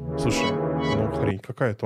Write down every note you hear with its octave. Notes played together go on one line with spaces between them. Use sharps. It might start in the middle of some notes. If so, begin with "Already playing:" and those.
Already playing: D#2 C#3 E3
B5 C#6
B5 C#6